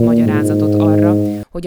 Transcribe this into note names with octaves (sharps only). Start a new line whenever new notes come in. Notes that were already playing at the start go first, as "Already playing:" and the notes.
Already playing: A#2
G#2